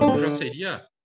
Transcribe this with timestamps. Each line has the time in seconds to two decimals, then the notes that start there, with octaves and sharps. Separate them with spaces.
0.01 D4
0.08 C4
0.14 D3